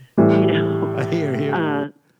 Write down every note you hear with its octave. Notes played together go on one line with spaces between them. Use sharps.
A2 E3 G3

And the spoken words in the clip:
you know, I hear you. uh,